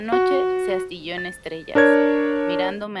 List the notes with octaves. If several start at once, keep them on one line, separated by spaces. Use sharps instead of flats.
F#4
A6
D4 A#4 C#5 G#6